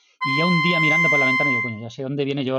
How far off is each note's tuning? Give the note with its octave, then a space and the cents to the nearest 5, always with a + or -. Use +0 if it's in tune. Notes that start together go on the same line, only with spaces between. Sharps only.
C6 -10